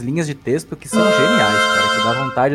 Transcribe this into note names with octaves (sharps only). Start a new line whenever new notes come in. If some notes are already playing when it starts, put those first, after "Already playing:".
A3 C5 D#5 F5 E6 F6